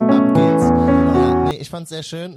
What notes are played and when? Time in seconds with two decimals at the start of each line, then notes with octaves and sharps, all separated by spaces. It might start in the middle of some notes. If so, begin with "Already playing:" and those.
Already playing: B2 F#3 A3
0.09 C#4
0.35 E3
0.62 E2
0.88 C#4
1.15 F#4